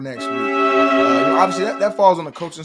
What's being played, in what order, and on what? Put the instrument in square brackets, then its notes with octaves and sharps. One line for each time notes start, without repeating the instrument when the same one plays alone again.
[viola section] C#4 G4 E5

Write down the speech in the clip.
next week. Uh, you know, obviously that, that falls on the coaching